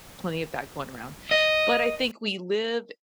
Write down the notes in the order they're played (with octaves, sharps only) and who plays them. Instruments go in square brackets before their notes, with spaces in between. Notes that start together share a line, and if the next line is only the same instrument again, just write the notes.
[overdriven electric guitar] D#5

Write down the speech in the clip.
plenty of that going around. But I think we live